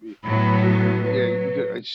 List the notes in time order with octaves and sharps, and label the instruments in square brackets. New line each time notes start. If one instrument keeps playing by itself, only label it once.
[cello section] A2 F#3 B3 [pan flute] B5
[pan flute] F#4
[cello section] F#3 [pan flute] B4